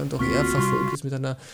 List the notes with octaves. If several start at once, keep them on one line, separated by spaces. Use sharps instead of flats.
D2 A#3 C4 F4 F#4 C#6 F6 B6
C3 G3 C6 C#6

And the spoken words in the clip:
Und auch er verfolgt es mit einer